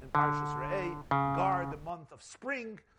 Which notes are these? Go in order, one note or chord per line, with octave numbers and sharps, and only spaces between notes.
D3
C#3